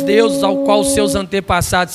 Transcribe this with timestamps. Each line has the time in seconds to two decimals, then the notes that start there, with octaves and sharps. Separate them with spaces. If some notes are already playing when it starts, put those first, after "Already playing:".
Already playing: C#4